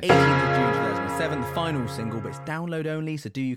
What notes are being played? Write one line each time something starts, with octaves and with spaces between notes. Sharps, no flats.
F2 C#3 A#4 F5